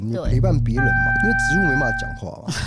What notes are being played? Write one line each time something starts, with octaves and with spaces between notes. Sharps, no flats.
F1 A#2
G5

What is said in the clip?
你陪伴别人嘛，因为植物没办法讲话嘛，